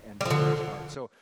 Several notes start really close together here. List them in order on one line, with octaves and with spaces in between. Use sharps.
G3 F3 D3